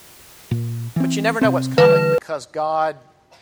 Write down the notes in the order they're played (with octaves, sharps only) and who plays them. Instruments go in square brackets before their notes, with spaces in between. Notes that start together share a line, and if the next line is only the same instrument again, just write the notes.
[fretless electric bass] A#2
E3 C4
C3 C4
[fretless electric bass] D3 E3 G3 [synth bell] B4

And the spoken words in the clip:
But you never know what's coming because God